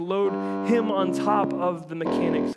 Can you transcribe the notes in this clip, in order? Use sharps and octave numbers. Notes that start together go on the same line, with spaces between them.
G2
C#2
E1